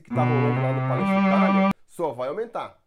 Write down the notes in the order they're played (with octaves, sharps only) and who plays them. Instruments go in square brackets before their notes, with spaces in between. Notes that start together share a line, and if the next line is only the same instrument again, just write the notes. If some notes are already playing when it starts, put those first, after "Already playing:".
[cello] B2
C3
G3